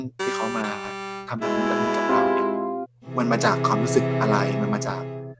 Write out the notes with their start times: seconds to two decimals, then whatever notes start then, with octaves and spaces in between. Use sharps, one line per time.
0.19 G3
0.64 G3
1.42 B2 G#3 E4
2.09 C4 F4 G4 C6
3.07 C3 E3 G#4